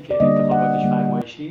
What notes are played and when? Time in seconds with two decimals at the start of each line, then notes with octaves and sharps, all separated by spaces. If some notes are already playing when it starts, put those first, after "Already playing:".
0.11 D5
0.20 D3 G3 A#3 D4 D#5
0.51 F#5
0.83 D3 G3 A#3